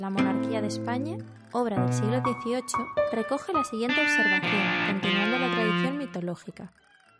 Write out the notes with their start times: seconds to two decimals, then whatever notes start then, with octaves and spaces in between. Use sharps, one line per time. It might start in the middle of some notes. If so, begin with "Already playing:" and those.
0.19 A2 C4
1.76 B2
2.25 C#6
2.74 C#6
2.97 D5
3.54 D#6
3.89 D4
4.43 F3 D4
5.04 F3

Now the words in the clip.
la monarquía de España, obra del siglo XVIII, recoge la siguiente observación, continuando la tradición mitológica.